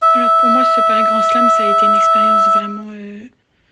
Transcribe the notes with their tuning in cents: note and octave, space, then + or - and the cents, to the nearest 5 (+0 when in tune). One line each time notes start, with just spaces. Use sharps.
E5 -10